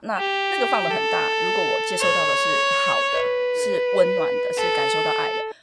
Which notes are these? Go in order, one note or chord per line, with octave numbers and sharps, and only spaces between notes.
G4
A4
C#5
B4
A4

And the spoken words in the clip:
那那个放得很大，如果我接收到的是好的，是温暖的，是感受到爱的，